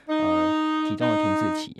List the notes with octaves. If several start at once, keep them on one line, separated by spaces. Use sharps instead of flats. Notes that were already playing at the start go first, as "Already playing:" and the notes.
D#4
D#4